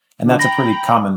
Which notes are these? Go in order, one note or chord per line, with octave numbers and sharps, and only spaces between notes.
D3 D4 F4
G5 A#5 B5 A#6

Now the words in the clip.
and that's a pretty common